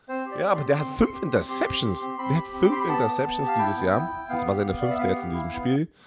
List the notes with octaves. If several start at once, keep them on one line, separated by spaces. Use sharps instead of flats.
C4 C5
G4
D5
G4
C6
C4
D6
C4 C6
C4
G4
C4
G4 C6
C4
G4
C4
C4 B5
G4
C4
D6
G4 C6
B5
B3 A5
B3
B3
G4
F5
E4 G5
B3
E4
E4
B3 F5
G4
B3
B3 D5
E5
B3 F5
G4
E4
B3